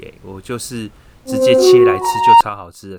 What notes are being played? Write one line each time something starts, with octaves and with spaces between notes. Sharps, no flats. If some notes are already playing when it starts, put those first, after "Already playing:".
C4
F#4
A#5